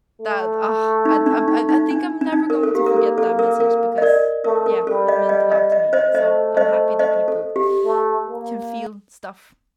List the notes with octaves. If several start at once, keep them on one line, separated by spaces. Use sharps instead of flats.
A3
D#4
D4
D#4
D#4
D4
D4
D#4
A#4
A4
A#3 G4
A#4
A4
A4
A#4
A#4
D#5
A#4 D5
A3 A#4
A#4
G3 A4
D#5
D#5
D#5
D#5
C5 D#5
A3 C5 D#5
C5 D#5
C5 D#5
A4
G4
A3
A#3